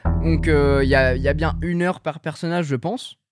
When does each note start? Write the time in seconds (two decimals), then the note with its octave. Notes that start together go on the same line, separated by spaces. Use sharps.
0.05 F1 E2